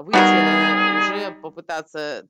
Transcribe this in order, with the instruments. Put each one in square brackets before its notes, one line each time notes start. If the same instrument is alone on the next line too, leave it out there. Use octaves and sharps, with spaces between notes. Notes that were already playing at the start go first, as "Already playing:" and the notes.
[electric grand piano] G3 D#4 [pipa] B3 F#4 A#4 [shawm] G#4